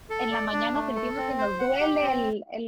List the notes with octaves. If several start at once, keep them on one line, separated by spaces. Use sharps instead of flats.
A4
D5
D4
A3
A4
C4
C5
F#5
G4
C4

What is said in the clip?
en la mañana sentimos que nos duele